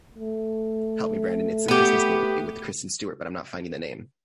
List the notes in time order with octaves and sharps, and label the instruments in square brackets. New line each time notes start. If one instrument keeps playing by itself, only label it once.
[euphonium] A3
[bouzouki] B3 G4